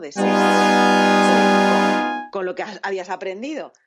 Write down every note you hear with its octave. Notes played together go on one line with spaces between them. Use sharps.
G3 B3 D#4 F4 G#5